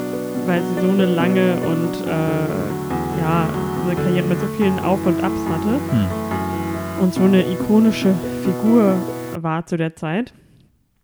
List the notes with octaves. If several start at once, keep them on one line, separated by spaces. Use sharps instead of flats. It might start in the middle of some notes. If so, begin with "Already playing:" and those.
Already playing: B2 F#3 B3 D4
B3
B2
F#3
D4
B3
B2
F#3
D4
F#3
E2
D3
A3
F#3
E2
D3
A3
F#3
E2
D3
A3
A3
F#2
E3
E4
A3
F#2
E3
E4
A3
F#2
E3
E4
E4
B2
B3
B2
E4
B2
B3
B2
E4
B2
B3